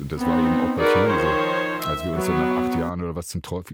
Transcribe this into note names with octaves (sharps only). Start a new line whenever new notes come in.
B3 C4 D#4
D#4 F#4 G#4 A#4 B4 D5
D#3 F3 C5 C#5
E5
F#3 B3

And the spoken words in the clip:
Und das war eben auch bei Fury so, als wir uns dann nach acht Jahren oder was zum,